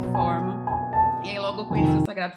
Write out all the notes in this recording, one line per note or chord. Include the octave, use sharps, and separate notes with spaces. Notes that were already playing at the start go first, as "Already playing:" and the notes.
Already playing: B2 F#3 B3
G#5
G#5
A5
F2 C3 D#3 G#5